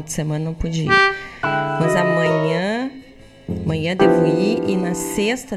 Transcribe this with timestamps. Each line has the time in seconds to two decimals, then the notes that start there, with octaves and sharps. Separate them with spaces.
0.89 G4
1.43 D3 G#3 E4 G5 F#6
1.84 F#4 D#5
2.26 A#4 C#5
3.48 F2 G#2
4.00 F3 B3 D4 E4 G4